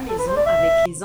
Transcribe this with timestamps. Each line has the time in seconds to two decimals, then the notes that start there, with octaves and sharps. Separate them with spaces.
0.08 A4
0.18 B4
0.27 C5
0.36 D5
0.46 E5